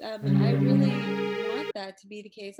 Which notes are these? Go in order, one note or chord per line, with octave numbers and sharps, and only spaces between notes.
C#3 G3
G#4 A#4